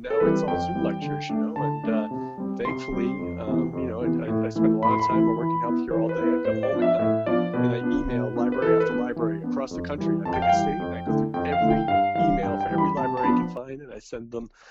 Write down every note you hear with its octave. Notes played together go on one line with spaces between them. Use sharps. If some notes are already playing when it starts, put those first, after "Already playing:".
A4
E3 G3 C4 B4
F2 G5
E3 G3 C4
D3
A3 D4
D3 A5
A3 D4
C3
G3 C4
C3 C6
G3 C4
F2
C3 E3 B3
F2
C3 E3 B3
A2
E3 A3 E4
A2 B5
C6
B5
E3 A3 E4
E3
B3 E4
E3 C5
B4
B3 E4
B4
A2 C5
D5
F3 B3 D4 F4
E5
A2 E5
F3 B3 D4 F4 D5
B2 B4
B3 D4 F4
B2
B3 D4 F4
B4
E3 A4
B4
B3 D4
E3
B3 D4
F2
E3 G3
F2 A5
G5
F5
E3 G3 G5
F2
D3 A3 E4
F2 G5
F5
D3 A3 E4
G5
G2 F5
E3 G3 F5
G2 G5
G5
E3 G3
B5
C3 A5
A5
F3 B3 D4 F4 B5